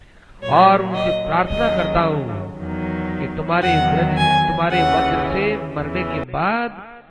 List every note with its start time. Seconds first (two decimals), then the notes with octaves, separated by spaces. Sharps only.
0.41 A#2 F#3 C#5
0.95 D#5
1.48 D#2 C#3 F#3 D#5
2.56 E2 D#3 F#3
3.63 E2 D#3 F#3 F#5
4.17 G#5
4.69 D#2 C#3 E3 F#5
5.77 E2 C#3 E3